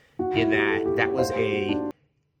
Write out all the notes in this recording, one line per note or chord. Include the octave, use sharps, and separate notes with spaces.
F#4
E4
G4
A4
G4
G4
C5
G4
F#4
D4